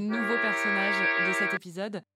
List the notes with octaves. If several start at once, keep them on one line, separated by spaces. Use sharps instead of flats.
E4 G4 A#4 C#5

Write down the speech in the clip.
nouveau personnage de cet épisode.